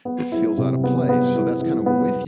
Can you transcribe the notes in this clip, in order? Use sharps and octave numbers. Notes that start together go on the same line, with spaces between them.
B3
E4
C3
B3
B3
E4
E4
B3